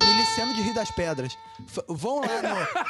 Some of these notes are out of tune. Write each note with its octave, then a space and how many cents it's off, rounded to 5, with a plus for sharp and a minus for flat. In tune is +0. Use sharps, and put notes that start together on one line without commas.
A4 +30